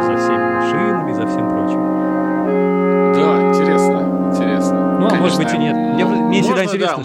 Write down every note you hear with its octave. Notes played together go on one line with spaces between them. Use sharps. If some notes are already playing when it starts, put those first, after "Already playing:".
Already playing: A#2 F3 C4 F4 G#4
C#3 F#3 C4 D#4
F#3 C#4 G#4
F#2 C#3 F3 C4 D#4
D#3 F#3 A#3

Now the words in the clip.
за всеми машинами и за всем прочим. Да, интересно, интересно. Ну, а Конечно, может быть и нет. Мне, мне всегда интересно, да.